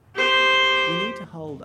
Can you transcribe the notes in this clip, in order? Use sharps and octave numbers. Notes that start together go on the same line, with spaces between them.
G4 C5